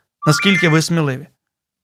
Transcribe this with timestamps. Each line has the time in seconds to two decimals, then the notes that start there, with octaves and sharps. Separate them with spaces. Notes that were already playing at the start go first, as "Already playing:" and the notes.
0.23 D6
0.31 F6
0.39 D7
0.47 C7
0.55 A6